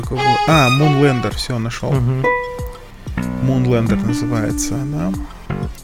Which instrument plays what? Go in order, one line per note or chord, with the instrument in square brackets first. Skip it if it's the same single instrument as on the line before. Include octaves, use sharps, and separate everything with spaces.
[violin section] G#4
D#6
F#4
[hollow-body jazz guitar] B4
[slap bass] B1
G3
D4
F#1